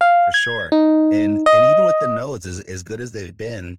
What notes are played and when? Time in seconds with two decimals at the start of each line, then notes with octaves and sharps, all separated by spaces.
0.01 F5
0.34 G#6
0.72 D#4
1.46 D#5